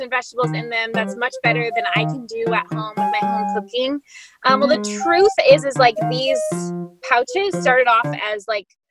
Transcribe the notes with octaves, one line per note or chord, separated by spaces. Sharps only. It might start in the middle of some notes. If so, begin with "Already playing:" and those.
D#3
G3 C5
C5
B4
C5
D#3 D5
F5
D#3
F3
D#3
G3 G#5
G3
G#3
B3
G#3
G5
D#3
D3
D#5
D#3 F5
D#5
F3
C5
B4
F3 C5
D5
B4
D3 D5